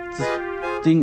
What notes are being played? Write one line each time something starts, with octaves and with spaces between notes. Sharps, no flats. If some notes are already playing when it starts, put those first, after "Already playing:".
Already playing: F4
G4 G#4 B4 D#5
F4 G#4 C5 F5 G#5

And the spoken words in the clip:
das Ding